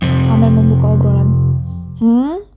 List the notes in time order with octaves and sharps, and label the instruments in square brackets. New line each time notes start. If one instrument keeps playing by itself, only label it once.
[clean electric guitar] F2 C3